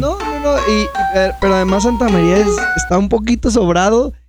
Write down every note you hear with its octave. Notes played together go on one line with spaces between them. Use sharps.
A4
C#5
G5
B5
A#4
G#4
G#4
F#5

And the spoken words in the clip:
No, no, no, y, y- eh, pero además Santa María es, está un poquito sobrado,